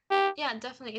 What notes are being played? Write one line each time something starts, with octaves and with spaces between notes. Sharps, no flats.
G4